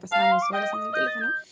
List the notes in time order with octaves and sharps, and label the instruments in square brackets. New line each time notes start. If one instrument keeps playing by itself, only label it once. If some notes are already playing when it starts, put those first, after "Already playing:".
[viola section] F5 [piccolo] A5
[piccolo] A#5
C6
D6
[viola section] D#5 [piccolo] G5
[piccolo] D#6
[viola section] D#5 [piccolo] G6
[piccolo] A6
G6